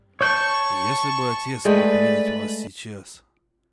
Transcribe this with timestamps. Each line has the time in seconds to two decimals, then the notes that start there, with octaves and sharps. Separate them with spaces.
0.21 C#5 A5 C#6 G6
1.65 G#3 A3 B4 D5 G5